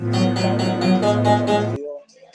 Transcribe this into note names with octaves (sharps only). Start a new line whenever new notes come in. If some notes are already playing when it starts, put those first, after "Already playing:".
Already playing: A2 F3 B3
F#3
F#3
F#3
F#3
G#3
G#3
G#3